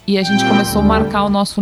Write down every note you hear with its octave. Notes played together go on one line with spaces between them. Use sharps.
A#2 G3 C4 G5
D2 D3 G3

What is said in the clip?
e a gente começou a marcar o nosso